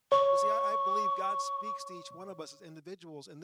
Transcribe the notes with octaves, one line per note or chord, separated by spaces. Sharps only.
C#5 C#6